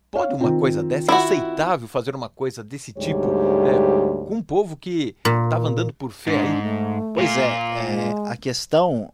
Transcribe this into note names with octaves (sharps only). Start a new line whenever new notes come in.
C#5 F5
D#3 C4 F4
E4 F#4
D2 G#2 G3 G4 C#5
A#2
G#2 D4
A3
A#2 F4
G#3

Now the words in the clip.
pode uma coisa dessa? É aceitável fazer uma coisa desse tipo é, com um povo que estava andando por fé aí? Pois é, é a questão